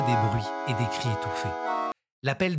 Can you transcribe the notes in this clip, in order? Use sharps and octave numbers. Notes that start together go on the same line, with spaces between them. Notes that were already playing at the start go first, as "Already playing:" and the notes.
Already playing: C#4 E4 G#4
F#5
F5
F#5
C#4 E4 G#4
B3 E4 G#4
A#3 D#4 F#4 E5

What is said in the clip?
des bruits et des cris étouffés. L'appel